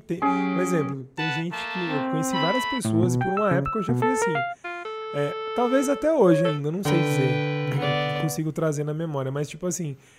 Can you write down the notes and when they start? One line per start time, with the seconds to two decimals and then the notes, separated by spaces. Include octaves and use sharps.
0.22 F#3 C#4 G4 G#4
1.17 B4 F#5 A5
1.51 A3 A#3 A5
1.85 C4
2.32 A3 B5
2.85 A2
3.03 B2
3.21 G5
3.37 E6
3.51 C#3
3.66 E6
3.89 B2
4.02 A4
4.22 A#4
4.35 F5
4.64 F4
4.85 A4
6.24 C#5
6.45 A4
6.85 D3 B4 G5
7.77 B3 D5